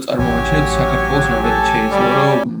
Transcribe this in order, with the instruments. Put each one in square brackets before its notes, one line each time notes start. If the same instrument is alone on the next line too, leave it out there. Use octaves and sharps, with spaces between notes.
[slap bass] A1 [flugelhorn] F#3 [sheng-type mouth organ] G4 C#5 G#5
[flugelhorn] A4
G3